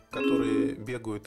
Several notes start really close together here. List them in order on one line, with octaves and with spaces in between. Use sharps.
C4 G#4 C#4 E4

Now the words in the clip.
которые бегают